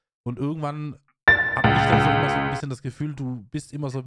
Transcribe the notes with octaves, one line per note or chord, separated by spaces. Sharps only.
A6
C#2
C#2